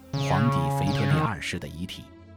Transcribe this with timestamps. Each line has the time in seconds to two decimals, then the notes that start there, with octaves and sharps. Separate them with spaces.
0.13 C#3
0.87 C#3
1.10 D#3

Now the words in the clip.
皇帝腓特烈二世的遗体，